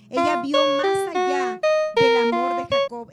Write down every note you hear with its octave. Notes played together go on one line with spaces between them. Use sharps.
F4
C#5
G4
F#4
D#5
A#4
F4
C#5